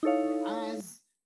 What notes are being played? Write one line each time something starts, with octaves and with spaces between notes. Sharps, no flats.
D#4 E4 A4 C#5 F5